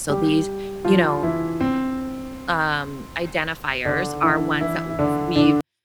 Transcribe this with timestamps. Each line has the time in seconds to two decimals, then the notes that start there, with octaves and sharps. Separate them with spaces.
0.09 G3 G4
0.85 F3 F4
1.23 E3 E4
1.61 C4
3.85 D3 D4
4.23 E3 E4
4.60 E3 E4
4.90 E4
4.99 D3 D4
5.36 D3 D4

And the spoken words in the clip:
So these, you know, um, identifiers are ones that we've